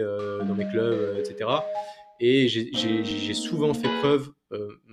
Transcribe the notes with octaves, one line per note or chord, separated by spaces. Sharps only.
D6
G3
D#5
B4
G#4
D#5
G#5
A3 A#3 C4 D#4
G#4 B4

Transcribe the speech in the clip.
euh, dans mes clubs, euh, etc. Et j'ai souvent fait preuve, euh,